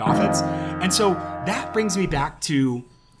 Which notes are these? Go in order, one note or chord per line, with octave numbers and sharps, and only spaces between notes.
F2 D#3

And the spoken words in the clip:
offense. And so that brings me back to